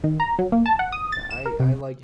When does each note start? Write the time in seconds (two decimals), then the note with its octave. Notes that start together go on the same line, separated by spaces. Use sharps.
0.04 D#3
0.20 A#5
0.39 F#3
0.52 A#3
0.66 A5
0.79 F#5
0.92 D#6
1.12 A6
1.31 E7
1.46 A#4
1.60 C3